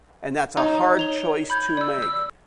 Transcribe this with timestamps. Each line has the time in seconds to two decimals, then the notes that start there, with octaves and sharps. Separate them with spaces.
0.57 D#4 C#5
0.97 C#5 F7 G7
1.50 B5 G6 G#6
1.77 D5 E6
2.02 E6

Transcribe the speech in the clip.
And that's a hard choice to make.